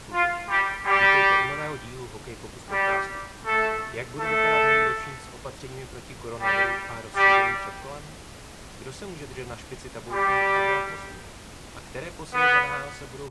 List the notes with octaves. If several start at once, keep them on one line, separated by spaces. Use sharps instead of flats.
F4
G3 G4
G3 G4
G3 G4
A3 A4
A3 A4
G3 G4
G3 G4
G3 G4
B3